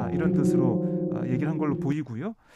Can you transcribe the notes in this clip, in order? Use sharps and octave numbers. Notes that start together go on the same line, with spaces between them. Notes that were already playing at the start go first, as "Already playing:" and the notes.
F3
F3
F#3
D#3
F3
D#3
F3